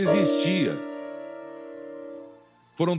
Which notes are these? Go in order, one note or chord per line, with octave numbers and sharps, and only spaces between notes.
D4 E4 A#4 C#5 D5